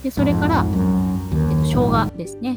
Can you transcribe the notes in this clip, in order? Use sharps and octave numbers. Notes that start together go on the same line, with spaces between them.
F2 G#2
F#2
D#2
A#1 G#2